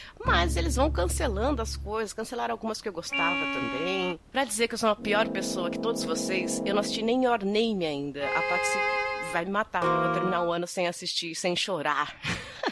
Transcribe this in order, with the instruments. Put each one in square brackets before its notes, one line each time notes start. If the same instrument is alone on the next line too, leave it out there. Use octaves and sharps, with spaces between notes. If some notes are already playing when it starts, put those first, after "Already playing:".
[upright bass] C#2 A2
[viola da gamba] C#4 [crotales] D7 F7
[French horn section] E3 G#3 A#3 C4
[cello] G#4 C5
[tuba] E3 [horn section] A#3 [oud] E4 F#4 C5 [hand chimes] D6 F6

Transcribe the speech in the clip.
Mas eles vão cancelando as coisas, cancelaram algumas que eu gostava também. Pra dizer que eu sou a pior pessoa que todos vocês, eu não assisti nem Your Name ainda. A Patsy vai me matar, porque eu vou terminar o ano sem assistir, sem chorar.